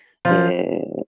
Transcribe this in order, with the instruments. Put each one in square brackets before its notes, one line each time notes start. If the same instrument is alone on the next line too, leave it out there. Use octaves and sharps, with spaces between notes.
[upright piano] F3 F4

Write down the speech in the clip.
eh,